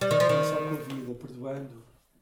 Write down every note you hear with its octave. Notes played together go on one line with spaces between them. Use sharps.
G3
D#3
F3
D#3